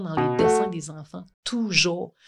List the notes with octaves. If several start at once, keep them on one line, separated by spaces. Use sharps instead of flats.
B2
A3
F#4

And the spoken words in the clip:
dans les dessins des enfants. Toujours